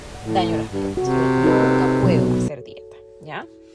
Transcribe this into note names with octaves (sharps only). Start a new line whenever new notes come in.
A2
G2
C3 F#4
D#4 A4 B4
B2 F#3